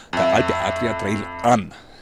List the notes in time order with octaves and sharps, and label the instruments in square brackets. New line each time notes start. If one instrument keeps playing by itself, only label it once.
[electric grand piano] F2 E5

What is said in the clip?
der Alpe Adria Trail an.